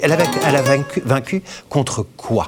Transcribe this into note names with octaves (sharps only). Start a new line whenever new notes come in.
F3 G#3
A#4
E2 G#4
G4
E3 G#3 G#4
A#4
C5
C#5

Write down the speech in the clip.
Elle a, elle a vaincu, vaincu, contre quoi?